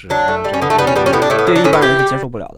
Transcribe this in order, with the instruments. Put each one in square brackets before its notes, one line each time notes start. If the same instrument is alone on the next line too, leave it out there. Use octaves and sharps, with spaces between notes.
[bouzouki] F#3 D4
A3
G3
C#4
D3 B3
A3
G3 B3
C#4
G3 B3
C#4
A2 B3
D4
A2 A3
B3
F#3
D4
A2 C#4
B3
E3 G4
G3